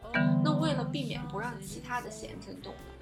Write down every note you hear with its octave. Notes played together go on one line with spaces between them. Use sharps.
D3 E3 G3 B3